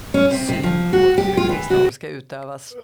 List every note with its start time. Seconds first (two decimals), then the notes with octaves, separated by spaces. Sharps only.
0.14 C#4
0.31 C3
0.49 C3
0.63 F3
0.93 F#4
1.18 G4
1.37 F4
1.49 E3
1.70 F#4